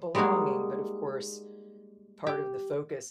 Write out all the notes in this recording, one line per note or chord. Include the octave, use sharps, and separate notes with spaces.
G3 G#3 A#3 D#4 F#4 G#4
G4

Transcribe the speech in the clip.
belonging, but of course, part of the focus